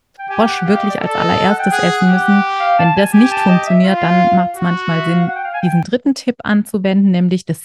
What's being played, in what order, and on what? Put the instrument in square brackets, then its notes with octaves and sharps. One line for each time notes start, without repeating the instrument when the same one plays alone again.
[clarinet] G5
[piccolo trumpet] G4 [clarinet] G#5
[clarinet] F#5
[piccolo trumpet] G4 [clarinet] F5
[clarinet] D#5
D5
[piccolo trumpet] A4 [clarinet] D5
[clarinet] D#5
D#5
F#5
G5
[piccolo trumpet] G#4 [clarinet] F#5
[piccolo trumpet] G4
[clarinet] F5
A5
G#5
[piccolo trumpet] G4 [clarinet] G#5
[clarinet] A5
D#5
E5
[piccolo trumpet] F4 [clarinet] F5
[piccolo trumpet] F#4
[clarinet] E5
F5
F5
F#5
G5
F5
G#5
G5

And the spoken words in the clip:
Frosch wirklich als allererstes essen müssen. Wenn das nicht funktioniert, dann macht es manchmal Sinn, diesen dritten Tipp anzuwenden, nämlich das